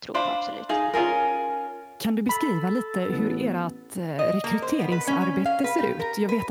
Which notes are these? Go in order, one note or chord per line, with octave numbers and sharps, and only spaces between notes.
D4 C5 F5 B5
D#4 G#4 F5
C#4 F4 G#4 A#4
A4 B5
A1 B3
D#5
A#3
C5
B3
B4
C#4
F5
B4
G4
A#4
B4